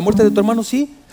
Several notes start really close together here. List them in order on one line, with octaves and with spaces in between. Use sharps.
A#3 G3 G#3 C#4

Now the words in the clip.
muerte de tu hermano sí.